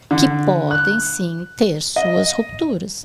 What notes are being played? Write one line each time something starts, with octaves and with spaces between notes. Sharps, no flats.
D3
F#6
D#5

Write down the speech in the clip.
que podem sim ter suas rupturas.